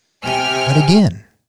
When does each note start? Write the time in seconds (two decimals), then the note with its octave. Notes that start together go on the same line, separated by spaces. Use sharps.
0.24 C3 G5 G#5 F6